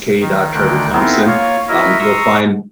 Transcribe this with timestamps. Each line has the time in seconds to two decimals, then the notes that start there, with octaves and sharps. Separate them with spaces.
0.21 D#3
0.54 D2 D3 D#3 G5 F#6
0.93 B3 C4 D#4 E4 G#4 A#4
1.26 A#3 F4 C#5 F5
1.68 E4 F#4 A#4 D#5 E5
1.99 A#5 C6 C#6 D#6 E6